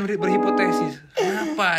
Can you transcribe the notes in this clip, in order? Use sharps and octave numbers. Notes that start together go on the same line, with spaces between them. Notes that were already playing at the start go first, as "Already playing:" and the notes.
B3 D4 D#4 G#4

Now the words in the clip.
ber- berhipotesis. Kenapa?